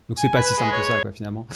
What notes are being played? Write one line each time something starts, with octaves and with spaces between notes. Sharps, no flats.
G#5
B4
G#3
C#5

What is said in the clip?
Donc c'est pas si simple que ça, quoi, finalement.